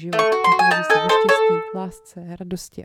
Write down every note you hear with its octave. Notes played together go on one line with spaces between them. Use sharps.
A3
C#6
F#4
C6
F#4
G#5
D#4 A5
A4 G#5
A4 C5
A4 C#5